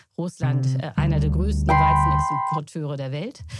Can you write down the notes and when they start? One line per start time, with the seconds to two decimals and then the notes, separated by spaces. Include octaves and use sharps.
0.43 C3
0.98 D2 D3 G3
1.69 G5 B5 C6